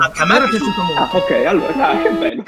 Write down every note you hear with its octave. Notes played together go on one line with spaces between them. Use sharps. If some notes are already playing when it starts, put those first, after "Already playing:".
E6 G#6
A#5
C#5
G#4 A5
E4 G#4